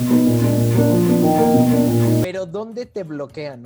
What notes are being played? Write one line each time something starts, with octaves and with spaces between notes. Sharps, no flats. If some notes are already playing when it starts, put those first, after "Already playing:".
Already playing: B2
F#3 B3 D#4
A#2
G#3 D4
A#2
F#3 A#3 D4
F3
B3 D4
D#3
A#3 D#4
B2
A#3 D4
A#2
G#3 D#4